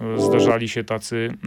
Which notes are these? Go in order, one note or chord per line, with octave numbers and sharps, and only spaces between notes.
G2 D3 G3 B3 E4